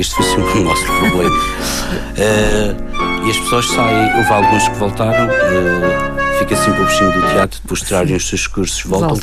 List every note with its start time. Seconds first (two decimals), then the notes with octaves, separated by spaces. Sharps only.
0.13 C6
0.17 D#3 F#3 A#3 C#4 B5
0.41 C6
0.65 C6
0.88 D#3 F#3 A#3 C#4 C#6
1.23 D6
1.58 A#2 F3 G#3 C#4
2.30 A#2 F3 G#3 C#4
2.93 D6
2.99 F3 A3 C4 C#6
3.23 C#6
3.47 D6
3.70 F3 A3 C4 C#6
3.86 F5
3.99 F#5
4.13 G5
4.26 G#5
4.41 A2 F#3 B3 D4 F4 A5
5.11 A2 F#3 B3 D4 F4 E5
5.29 C5
5.39 D5
5.46 C#5
5.64 C5
5.81 C#3 F3 G#3 C#5
6.17 C#5
6.52 C#3 F3 G#3 D#5
7.22 A3 D4 F#4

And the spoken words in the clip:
Isto foi sempre o nosso problema. uh, e as pessoas saem, houve alguns que voltaram, uh, fica sempre o bichinho do teatro, depois de tirarem os seus cursos, voltam, Volta.